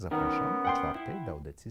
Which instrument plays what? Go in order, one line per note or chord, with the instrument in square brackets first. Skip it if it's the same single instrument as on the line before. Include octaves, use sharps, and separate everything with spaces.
[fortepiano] D#3 [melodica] B3 [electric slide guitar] C#4 A#4
[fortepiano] F#5 G5 C6
[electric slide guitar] E4